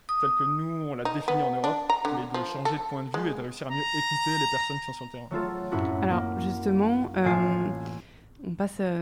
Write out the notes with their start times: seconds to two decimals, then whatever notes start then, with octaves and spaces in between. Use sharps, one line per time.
0.09 D#6
1.05 D#4
1.28 B3
1.64 D4
1.90 A#5
2.05 D3
2.34 F3
2.65 A4
3.14 G#3
3.72 A#5
5.31 F#3 A3 F4 A4
5.72 F#2 A2 E4 F#4
6.11 A#3
7.24 A1 A2 F4 G#5 C7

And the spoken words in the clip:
tel que nous, on l'a défini en Europe, mais de changer de point de vue et de réussir à mieux écouter les personnes qui sont sur le terrain. Alors, justement, on passe,